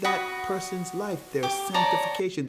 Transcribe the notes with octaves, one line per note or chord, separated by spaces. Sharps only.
F#4 B5 D#6
G4 D6
C#5 D5 A5 A#5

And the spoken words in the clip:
that person's life, their sanctification,